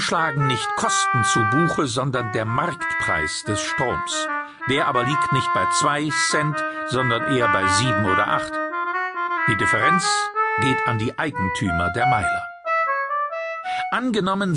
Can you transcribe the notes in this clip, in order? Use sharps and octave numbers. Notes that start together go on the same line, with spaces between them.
A#4
A4
G#4
G4
F#4
F4
E4
D#4
E4
F4
D#4
D4
E4
E4
F4
F#4
F4
F4
F4
E4
F4
D#4
D#4
E4
D#4
D4
D4
D#4
D4
D#4
D#4
F4
F4
F#4
F4
F4
E4
E4
G4
G#4
A4
B4
F5
F#5
F5
E5
C#5
D5
E5
F#5